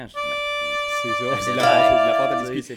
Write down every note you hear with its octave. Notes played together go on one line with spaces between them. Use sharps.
D5
E4 F5